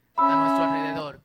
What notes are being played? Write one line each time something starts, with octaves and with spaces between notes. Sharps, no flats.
C#4 E5 B5 E6